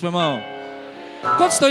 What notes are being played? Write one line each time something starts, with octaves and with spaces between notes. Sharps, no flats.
D#2
G#2 C#3 C5 F#5
D4 F4
A1 B2 G#3 E6
F2 A4 E5 F5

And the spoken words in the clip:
meu irmão? Quantos estão